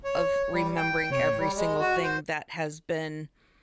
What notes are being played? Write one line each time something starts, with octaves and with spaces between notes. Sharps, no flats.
C#5
G3
G5
C#5
G3
G#3
F#4
C5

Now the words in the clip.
of remembering hmm. every single thing that has been